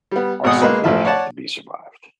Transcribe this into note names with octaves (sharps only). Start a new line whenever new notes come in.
G3 B3
G#1 B2 F#5 D#6
G#3 A#3 B4
A1 F3 E5
C#5 D5 F#5 A5